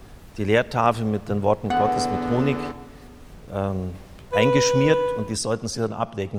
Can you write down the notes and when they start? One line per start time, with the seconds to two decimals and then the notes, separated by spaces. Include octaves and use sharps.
1.70 E2 D3 B3 F#5
4.33 B4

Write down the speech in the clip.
die Lehrtafel mit den Worten Gottes mit Honig ähm, eingeschmiert und die sollten sie dann ablegen.